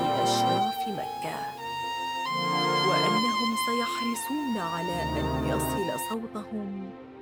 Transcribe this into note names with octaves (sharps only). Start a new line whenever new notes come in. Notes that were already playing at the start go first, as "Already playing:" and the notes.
Already playing: A#2 G3 C4 G5
G#5
A#5
D3 F3 A#3 C6
C6
A#5
D2 C3 D#3
A#5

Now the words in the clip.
أشراف مكة وأنهم سيحرصون على أن يصل صوتهم